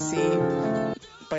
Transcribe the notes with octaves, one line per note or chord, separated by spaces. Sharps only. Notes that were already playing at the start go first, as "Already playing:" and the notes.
Already playing: D#3
F3 A4
C#3
A3